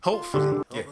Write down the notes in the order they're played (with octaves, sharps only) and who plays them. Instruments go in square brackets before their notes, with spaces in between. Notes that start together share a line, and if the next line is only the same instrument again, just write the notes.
[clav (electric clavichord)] F4
[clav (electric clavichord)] D3 [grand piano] G4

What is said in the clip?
Hopefully, Yeah.